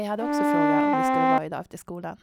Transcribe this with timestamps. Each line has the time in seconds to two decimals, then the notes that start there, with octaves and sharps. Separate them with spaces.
0.23 D4
0.93 C4